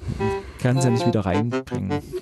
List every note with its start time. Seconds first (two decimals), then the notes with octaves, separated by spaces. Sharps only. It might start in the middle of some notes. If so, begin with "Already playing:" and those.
0.20 G3
0.76 F3
0.88 G3
1.00 F3
1.33 D3
1.52 C3
1.71 B2
1.90 D3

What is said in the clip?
Kann es ja nicht wieder reinbringen.